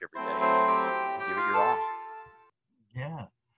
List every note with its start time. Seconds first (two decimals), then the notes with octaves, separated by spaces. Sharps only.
0.15 F#3 A3 C4 E4 C5 C6
0.41 C5 C6
0.67 G4 G5
1.20 G4 G5
1.37 F4 F5
1.54 A4 A5